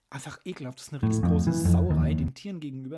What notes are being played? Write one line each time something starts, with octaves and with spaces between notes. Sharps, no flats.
A2
F2
E3
F2
D#2